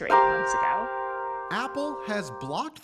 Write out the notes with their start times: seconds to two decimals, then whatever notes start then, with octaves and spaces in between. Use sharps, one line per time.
0.10 G4 A#4 C5 F5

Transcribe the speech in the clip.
or eight months ago. Apple has blocked